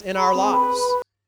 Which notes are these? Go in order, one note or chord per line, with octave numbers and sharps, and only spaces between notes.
G#4 B5
C4
B4 B5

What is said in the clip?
in our lives,